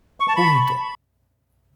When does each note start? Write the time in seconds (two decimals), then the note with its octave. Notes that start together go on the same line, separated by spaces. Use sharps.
0.20 C#6
0.28 A5
0.36 B5